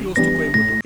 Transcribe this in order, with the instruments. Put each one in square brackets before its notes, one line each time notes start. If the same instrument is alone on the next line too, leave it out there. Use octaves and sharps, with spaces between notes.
[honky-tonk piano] E3 G3 B3 D4 [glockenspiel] A#6
[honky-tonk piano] A2 [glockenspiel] A#6